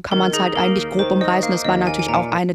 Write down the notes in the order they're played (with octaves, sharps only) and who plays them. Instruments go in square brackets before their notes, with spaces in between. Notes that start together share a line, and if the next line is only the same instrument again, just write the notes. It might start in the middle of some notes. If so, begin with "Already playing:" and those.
[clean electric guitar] D#3 [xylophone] A#4
[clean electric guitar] D#4 [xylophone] G#4
[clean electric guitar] A#3 [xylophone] A#4
[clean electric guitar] D#2
[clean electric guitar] D#3 [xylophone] C5
[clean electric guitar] D#4 [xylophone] D#5
[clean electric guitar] A#3 [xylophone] F5
[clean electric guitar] D#2 [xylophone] D#5
[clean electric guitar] A#3 [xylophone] G#5
[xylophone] G#5
[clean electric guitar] A#2 [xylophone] A#5